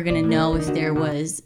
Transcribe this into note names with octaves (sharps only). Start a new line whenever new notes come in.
A#2 D5
A2
A#4
D#3
D#3 D4
D#4
D3 F#4
C3 F#4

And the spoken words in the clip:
going to know if there was